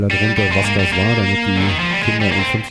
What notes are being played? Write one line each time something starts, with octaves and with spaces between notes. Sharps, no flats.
G3
G3
G#3
A#3
G3
A#3
D3
D#3
F3
G3
G#3
G3
A#3
C4